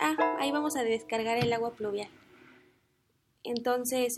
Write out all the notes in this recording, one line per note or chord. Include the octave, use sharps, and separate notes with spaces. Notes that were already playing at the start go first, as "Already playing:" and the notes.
D#4 A#4 C5 E5 F#5 B5